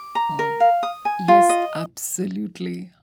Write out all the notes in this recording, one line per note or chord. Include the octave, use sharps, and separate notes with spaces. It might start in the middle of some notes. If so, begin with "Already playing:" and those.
Already playing: D6
A#5
A#4
F5
D#6
G#5
F4
D#5